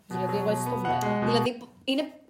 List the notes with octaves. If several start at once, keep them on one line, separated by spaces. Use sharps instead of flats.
B2
F#3
B2
B3
B2 F#5
G#3
B2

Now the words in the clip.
Δηλαδή, εγώ έτσι το βλέπω. Δηλαδή είναι